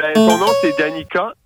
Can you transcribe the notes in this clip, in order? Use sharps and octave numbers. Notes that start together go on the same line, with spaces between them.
A3
G5
C#5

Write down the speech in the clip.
Ben, son nom, c'est Danica.